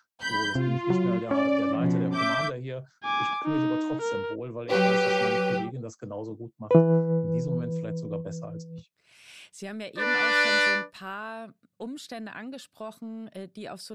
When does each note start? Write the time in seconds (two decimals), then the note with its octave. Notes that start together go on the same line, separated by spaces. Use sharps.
0.22 B5 G6
0.55 C3 F4
0.90 F#3
1.31 C#4 D5
1.77 B2 F3
2.14 E5 D6 G6
3.04 G#5 D6
3.44 D#4
4.02 A#4
4.70 F#3 G4 B4
6.71 E3 B4
9.98 D4 B4 D5